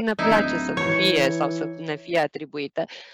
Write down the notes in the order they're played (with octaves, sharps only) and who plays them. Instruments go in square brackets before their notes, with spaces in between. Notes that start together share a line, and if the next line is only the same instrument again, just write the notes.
[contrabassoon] D1 [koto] D#4 E4
[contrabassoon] E3 [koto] C#5